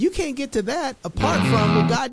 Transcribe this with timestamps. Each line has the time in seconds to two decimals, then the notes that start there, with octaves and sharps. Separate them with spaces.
1.20 G#2
1.32 F#2
1.44 C3
1.56 E2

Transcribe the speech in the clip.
you can't get to that apart right. from what God